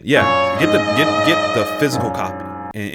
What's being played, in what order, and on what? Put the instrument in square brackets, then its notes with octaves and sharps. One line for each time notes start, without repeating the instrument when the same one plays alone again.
[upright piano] F#2 A#2 [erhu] C#5
[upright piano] G#2 [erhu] D#5
[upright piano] G#2
F#2 A#2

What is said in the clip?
yeah, get the, get, get the physical copy and,